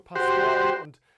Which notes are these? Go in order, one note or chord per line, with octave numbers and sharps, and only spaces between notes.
F#4 G4 C5